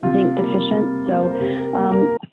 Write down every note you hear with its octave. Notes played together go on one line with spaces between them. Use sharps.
C3 F4
G3 A#3
C3
G3 A#3
C5
A#4
C3 G4
A#4
A#3
A#4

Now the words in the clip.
zinc deficient. So, um,